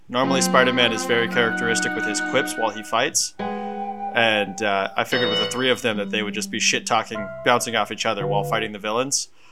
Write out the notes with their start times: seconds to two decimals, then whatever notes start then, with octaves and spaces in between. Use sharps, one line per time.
0.23 F#3 A#3 C4 F4
1.33 D#4 F#5
3.39 G#3 B4 F#5 G5
5.12 A#1 B4 F#5 A#6
5.95 G3
7.14 C2 E5 C6 F6
8.20 C#2 D3 F#4 B4 F5